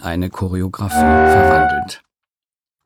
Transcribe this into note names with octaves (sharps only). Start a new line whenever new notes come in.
D#2 F#5